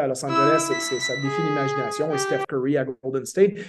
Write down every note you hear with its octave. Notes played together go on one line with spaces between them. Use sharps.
E4 E6
B6
G#4
G4